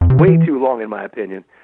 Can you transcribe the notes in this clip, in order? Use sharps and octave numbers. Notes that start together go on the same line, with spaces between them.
F2
C3
D#3
E3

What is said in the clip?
way too long, in my opinion.